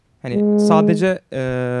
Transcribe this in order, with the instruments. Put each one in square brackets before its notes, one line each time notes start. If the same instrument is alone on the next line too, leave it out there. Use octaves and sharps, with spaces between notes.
[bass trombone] G#3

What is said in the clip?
hani sadece e,